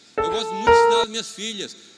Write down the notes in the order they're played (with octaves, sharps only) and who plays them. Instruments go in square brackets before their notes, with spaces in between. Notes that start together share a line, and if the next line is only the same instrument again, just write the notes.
[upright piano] A4
A#4